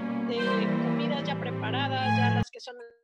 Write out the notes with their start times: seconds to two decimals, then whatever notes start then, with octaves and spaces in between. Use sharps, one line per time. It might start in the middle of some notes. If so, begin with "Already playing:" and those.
Already playing: B2 G3 A#3 C#4
0.35 E3 G3 A#3 C5
1.18 A2 E3 G3 C4
2.01 A2 F3 A3 G#5